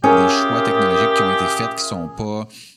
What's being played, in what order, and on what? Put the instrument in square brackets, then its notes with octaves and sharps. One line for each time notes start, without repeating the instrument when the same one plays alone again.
[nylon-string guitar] C#4 [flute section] F4 E5 D#6 [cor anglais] G4 [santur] G#4 A#4 E6